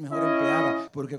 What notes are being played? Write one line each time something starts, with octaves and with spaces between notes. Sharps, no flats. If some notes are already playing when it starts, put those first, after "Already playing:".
C#4 E4 D#5